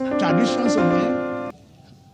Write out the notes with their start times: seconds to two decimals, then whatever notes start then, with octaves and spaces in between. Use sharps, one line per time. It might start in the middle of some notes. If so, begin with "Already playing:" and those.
Already playing: C4
0.11 D4
0.29 C4 F4
0.47 C4
0.66 D4
0.78 C4 F4
0.90 D4
1.02 D4